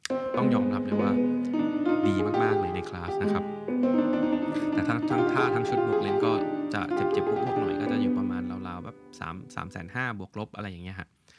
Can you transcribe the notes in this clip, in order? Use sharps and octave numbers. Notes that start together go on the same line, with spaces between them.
C4
B3
G#3
G#3
B3
D#4
D4
F4
D#4
F4
G#4
G4
G#4
G4
G#3
B3
C4
D#4
D4
D4
D#4
D4
D#4
D4
D#4
D4
D#4
G4
F4
G4
G#4
G4
G4
F4
G#4
G4
D#4
D4
F4
G4
G#4
G#4
G4
G4
D4
B3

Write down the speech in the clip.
ต้องยอมรับเลยว่าดีมากๆเลยในคลาสนะครับแต่ทั้งทั้งถ้าทั้งชุดบวกเลนส์ก็จะเจ็บเจ็บอ้วกๆหน่อยก็จะอยู่ประมาณราวๆแบบสามสามแสนห้าบวกลบอะไรอย่างเงี้ยฮะ